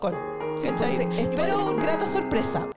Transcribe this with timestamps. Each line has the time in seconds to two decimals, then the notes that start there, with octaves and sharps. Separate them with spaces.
0.12 D#2 G#4
0.40 D#3 A#4
0.67 F2 G#4
0.96 F3
1.22 C4
1.50 D#3
1.66 A#4
1.77 C2 G#4
2.05 C3
2.33 A#2 G#4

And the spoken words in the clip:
con. Sí, pues, espero es un- grata sorpresa,